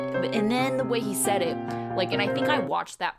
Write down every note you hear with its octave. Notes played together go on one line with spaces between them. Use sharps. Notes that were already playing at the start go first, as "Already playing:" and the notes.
Already playing: C3 C#5
C3 C5
C3 G#4
C3
C3
C3
A#2 G4
A#2
A#2
A#2
C3 A#4
C5
C3
C5
C#5